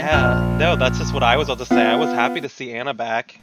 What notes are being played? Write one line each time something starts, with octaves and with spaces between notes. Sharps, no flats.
A#1 F6
B3 F4